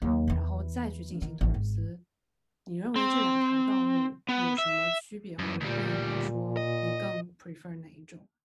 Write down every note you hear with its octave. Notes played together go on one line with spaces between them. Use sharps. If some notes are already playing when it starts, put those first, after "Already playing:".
D#2 F#3
E2 E3
D#3
A1
G#1
C4
B3
E5
F#2 E3
D2 A#2 G3
D#5